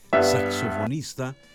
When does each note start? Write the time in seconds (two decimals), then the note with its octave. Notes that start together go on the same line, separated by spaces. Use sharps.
0.13 G2 G3 B3 E5